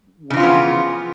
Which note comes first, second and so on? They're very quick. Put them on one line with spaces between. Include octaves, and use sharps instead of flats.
C#3 E3 F4 F3 B3